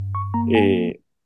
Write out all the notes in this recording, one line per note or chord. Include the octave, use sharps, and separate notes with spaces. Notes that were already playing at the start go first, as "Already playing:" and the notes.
Already playing: G2
C#6
A#3 A#5
G#5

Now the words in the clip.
eh,